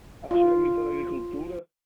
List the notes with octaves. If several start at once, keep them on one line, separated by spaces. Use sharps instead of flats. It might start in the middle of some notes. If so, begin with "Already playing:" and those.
F4